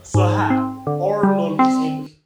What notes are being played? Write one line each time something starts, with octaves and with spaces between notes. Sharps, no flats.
G#2
C4
D3
G3
C4